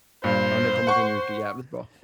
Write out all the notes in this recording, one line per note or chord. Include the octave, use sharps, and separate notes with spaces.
G2 A#2 C5
F#5 C#6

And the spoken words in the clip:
Han har kommit in och gjort det jävligt bra.